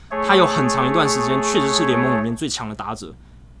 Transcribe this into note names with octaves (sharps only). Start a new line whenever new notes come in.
A3 G#4 C#5